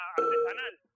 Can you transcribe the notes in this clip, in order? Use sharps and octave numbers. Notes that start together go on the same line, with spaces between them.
A#4